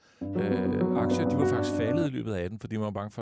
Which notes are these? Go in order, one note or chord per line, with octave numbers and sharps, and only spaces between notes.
G2
F#3
B3
B3
F#3
G2
B3
G2
F#4
D4
D4
D4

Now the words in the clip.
øh, aktier, de var faktisk faldet i løbet af 18, fordi man var bange for,